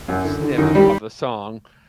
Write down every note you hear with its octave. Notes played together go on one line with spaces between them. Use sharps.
F#2
D3
D3
F#2 D#3 D#4
G3 G4